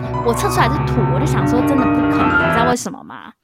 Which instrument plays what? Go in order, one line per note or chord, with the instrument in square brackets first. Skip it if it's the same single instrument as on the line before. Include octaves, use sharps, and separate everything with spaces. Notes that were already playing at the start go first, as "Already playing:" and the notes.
Already playing: [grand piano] C2 B2
C2 B5
C6
B2 C#6
D#6
C#2 D6
B2
C#2
B2
G2
D#3
G2 D#6
D#3
D#6
F2 E6
F6
C3 E3 E6
E6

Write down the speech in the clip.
我测出来是土，我就想说真的不可能，你知道为什么吗？